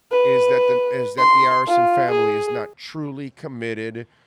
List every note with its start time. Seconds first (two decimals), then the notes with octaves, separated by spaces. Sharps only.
0.12 B4
1.18 C6
1.67 F4
2.11 G#4